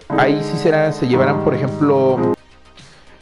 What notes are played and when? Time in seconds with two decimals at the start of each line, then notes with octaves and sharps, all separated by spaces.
0.10 D3 G#3 D#4
1.13 G#2 D#3 G3
2.17 F3 G#3 C4